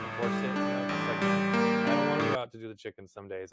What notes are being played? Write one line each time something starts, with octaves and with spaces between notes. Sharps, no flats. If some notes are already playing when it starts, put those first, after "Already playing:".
Already playing: G1 A2
G3
D4
A1
G3
A#3
D4
A2